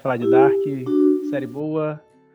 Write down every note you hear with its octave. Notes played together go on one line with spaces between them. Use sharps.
E4 G4
D4 F#4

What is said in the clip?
falar de Dark. Série boa,